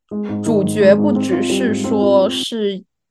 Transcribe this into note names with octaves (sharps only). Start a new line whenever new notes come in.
G#3
G#2
D#3
G#2
G#3
G#2
C4
F4
G3
G#2
C4
F4
C4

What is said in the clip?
主角不只是说是